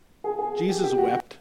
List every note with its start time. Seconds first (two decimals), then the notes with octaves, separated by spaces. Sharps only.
0.24 G#4
0.39 G#4
0.69 G4
0.84 G4
0.98 F#4